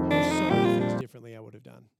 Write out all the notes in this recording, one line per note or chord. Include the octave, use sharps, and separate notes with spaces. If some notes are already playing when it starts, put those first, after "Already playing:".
Already playing: F1 F2 D#3
D4
D#4
A#2 G3 C4 G4
F4
D4